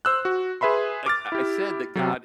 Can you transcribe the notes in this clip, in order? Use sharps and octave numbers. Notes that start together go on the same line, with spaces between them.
C5 E6 F#6
F#4
G#4 B4 E5 B5 C6
D6 F6 A6
E4 G4
C3 F#3